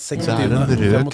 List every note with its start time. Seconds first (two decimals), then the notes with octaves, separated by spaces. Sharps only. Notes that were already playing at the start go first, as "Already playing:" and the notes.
0.16 A1 E3
0.43 F1 D2 D3
0.68 A#1 E2 G2 A3
0.86 G1 C2 A2 F3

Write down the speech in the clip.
Det er en rød 25.